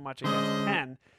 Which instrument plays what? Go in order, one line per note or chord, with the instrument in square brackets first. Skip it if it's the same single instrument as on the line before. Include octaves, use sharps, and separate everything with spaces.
[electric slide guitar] D3 G#3 C#4 [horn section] C5 D5 D#5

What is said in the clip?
much against Penn